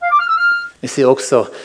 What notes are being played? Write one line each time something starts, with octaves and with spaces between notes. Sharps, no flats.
F5
D6
F6
E6
F6